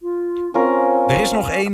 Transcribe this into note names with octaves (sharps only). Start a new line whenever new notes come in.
F4
C4 C#4 F4 A#4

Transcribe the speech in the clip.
Er is nog één...